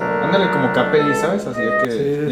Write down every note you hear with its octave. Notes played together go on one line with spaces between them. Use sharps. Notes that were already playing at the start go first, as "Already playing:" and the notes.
Already playing: F2 D3 F#3 A3 D4 A#4
F2 D3 F#3 A3 D4
C#2 B2 G#3 A4
C#2 B2 G#3 D#5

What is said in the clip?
O... Ándale como KPI, ¿sabes? Así de que Sí, sí, sí.